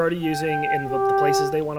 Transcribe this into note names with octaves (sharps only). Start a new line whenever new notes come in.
G5
G4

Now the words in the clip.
already using in the, the places they want